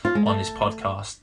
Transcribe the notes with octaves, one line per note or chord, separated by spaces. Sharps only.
F4
G#3
A3